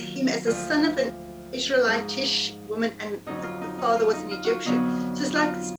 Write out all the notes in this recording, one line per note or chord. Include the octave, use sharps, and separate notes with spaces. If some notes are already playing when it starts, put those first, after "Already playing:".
Already playing: D#3 F#3 A#3 F4
D2 D3 F3 F4
G#2 F3 G#3 D#4
F2 D3 F#3 D#4
D#4 F4
D#4
D#4
F4
D#4
F4
F4 F#4
F2 D3 F#3 B3 D#4
F4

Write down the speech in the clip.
him as a son of an Israelitish woman, and the father was an Egyptian. So it's like this